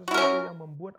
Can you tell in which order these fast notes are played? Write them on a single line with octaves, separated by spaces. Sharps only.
F#4 E4 A#4 C#4